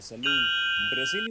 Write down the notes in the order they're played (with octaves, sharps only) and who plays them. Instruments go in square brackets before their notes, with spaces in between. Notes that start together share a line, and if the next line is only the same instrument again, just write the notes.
[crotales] F6 G6 D#7 F7 F#7